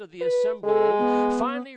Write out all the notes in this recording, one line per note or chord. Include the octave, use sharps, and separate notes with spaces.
B4
G#3 A4
B3